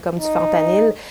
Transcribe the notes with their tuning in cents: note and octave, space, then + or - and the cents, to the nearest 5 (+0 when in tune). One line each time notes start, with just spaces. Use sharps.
D#4 -5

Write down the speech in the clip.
comme du fentanyl